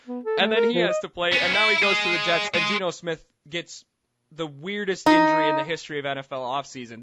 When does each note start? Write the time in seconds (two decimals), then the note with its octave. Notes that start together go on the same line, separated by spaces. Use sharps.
0.07 B3
0.25 A4
0.40 A3
0.55 A#4
0.74 F3
0.88 D#5
1.32 B3 C#4
1.53 E4
1.83 G#4 D#5
2.55 G#3 D#5
5.06 D#4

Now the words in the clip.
And then he has to play. And now he goes to the Jets. And Geno Smith gets the weirdest injury in the history of NFL offseason.